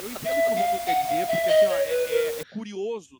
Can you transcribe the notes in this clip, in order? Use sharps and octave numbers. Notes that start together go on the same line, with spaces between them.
E5
F5
F#5
F5
E5
D#5
C#5
B4
A#4